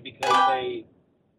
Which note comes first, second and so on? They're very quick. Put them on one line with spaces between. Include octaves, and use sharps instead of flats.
G#5 B4 D6 G5